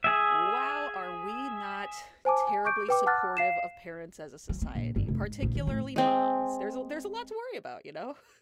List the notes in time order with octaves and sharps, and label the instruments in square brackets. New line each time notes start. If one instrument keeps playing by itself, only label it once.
[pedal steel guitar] G#4 E5
[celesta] C5 G#5 A5 D6
G#5
C#6 D6 G6 D7
B4 G5 D6
F#5 A5 D6 F6 F#6 A6
F5 C7 E7
[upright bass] F#3
C4
A#1
G1
F1
G#2
A#1
D#3
A2
[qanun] G#3 C4